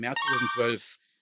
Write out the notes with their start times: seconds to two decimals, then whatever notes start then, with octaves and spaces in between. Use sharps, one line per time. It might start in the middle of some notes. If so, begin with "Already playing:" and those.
0.16 A#5
0.22 C#6
0.28 G6
0.33 D6